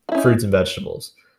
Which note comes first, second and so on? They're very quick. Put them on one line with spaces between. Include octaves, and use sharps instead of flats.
F#4 E4 C#4 D#4